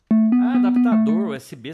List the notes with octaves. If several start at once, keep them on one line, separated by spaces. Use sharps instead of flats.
A3
B3
B3
B3
A3
A3